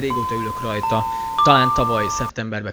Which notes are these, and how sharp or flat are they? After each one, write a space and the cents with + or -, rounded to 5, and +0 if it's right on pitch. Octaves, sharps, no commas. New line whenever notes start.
C6 -40
A5 +40
D6 +15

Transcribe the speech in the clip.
régóta ülök rajta. Talán tavaly szeptemberben